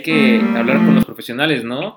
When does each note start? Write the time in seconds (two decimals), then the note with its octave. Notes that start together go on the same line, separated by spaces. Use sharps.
0.10 A3 C4
0.38 G3 A#3
0.68 F3 A3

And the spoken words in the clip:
que hablar con los profesionales, ¿no?